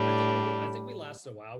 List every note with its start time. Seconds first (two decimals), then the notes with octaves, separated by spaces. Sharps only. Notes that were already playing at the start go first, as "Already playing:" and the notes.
Already playing: A2 G3 D4